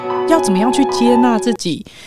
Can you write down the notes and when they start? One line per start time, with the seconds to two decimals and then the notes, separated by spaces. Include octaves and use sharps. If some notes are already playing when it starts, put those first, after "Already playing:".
Already playing: B2 F#3 B3 F#4 A5
0.10 B5
0.33 G#5
0.55 A5
0.72 G#5
0.89 B5
1.06 A5
1.23 G#5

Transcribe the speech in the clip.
要怎么样去接纳自己，